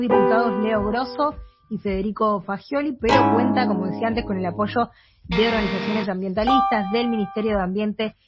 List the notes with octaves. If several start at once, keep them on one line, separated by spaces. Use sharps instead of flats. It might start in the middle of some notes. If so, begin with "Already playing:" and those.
B3 G4 B4 G5
G#2 C#4 E4
G3 A#3
G5 D6